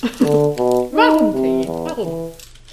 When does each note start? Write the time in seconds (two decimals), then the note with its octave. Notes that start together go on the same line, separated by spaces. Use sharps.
0.22 D3
0.57 B2
0.93 D#4
1.33 C3
1.65 E2
2.03 E3